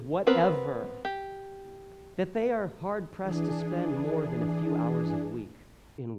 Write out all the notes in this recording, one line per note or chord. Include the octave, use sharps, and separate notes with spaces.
B3 C4 A#4 B4
G4
E3 D4 G#4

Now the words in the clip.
whatever that they are hard pressed to spend more than a few hours a week in